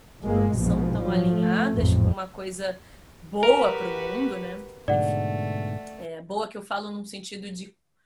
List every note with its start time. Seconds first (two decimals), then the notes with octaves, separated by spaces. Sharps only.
0.21 G1 G#3 A#3
0.57 A#1 G#2 B2 F3
0.99 F3 F#3
1.35 A3
1.72 A1 F2 G#2
3.43 F#4 G4 A#4 B4
4.88 G#2 B2 D3 A3 D5 F#5